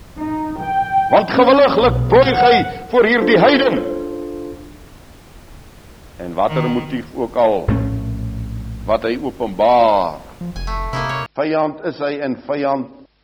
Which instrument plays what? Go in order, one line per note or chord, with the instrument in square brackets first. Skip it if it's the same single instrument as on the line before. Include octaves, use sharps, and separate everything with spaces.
[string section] D#4
G5
C#4
B1
F#5
[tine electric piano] D4 F4 A4 C5
[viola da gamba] D#3
[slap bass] A#1 A2 A3 C#4
[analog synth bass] F3
[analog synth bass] F1 [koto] G#5
[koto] A3
[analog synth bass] C3 [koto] A#3 D#4 E4
[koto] C#5